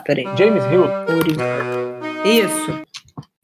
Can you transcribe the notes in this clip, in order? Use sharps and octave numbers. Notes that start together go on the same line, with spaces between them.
G3
A#4
B2
D#4